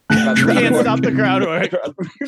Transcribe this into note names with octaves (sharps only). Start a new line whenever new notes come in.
A3 F#6
C3
E3
C3
C3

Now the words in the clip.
But We can't work. stop the crowd work.